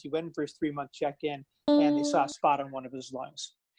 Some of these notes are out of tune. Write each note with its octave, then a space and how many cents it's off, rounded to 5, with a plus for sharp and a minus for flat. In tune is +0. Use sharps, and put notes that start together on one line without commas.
D4 -5